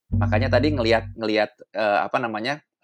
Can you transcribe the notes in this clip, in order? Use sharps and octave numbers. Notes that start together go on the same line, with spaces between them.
G#1 G2 A#3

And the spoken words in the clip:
Makanya tadi ngelihat ngelihat, eee, apa namanya,